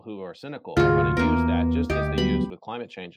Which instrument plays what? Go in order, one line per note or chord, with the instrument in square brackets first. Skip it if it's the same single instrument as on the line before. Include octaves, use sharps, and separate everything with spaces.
[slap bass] D2 G#2 C3 [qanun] F4 F#4 [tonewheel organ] G#4 F5
[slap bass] E2 [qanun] A#3 A#4 [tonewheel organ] B3
[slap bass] D2 [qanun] G4 [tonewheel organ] D#5
[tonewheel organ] F#3 G3 B3 [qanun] B5